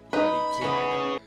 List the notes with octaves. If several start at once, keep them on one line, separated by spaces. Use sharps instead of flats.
D#4 B4 B5
E3 B3 C#4 G#4